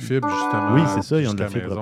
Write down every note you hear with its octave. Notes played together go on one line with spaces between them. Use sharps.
D4
B4
F#5
G#5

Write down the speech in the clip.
des fibres, justement. Oui, c'est ça, ils ont de la fibre maison.